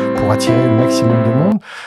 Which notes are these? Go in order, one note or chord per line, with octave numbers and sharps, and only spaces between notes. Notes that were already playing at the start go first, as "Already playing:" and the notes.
Already playing: A2 G3 C4
C4
E4
C4
A2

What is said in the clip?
pour attirer le maximum de monde.